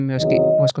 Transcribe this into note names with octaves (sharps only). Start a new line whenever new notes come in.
E2 C3 D#3 F#3 D#5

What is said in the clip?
myöskin, voisiko